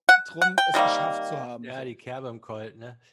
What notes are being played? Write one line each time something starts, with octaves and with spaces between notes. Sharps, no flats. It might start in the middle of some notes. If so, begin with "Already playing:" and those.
F#5
F#5
G5
C3 D#3 G3 A#3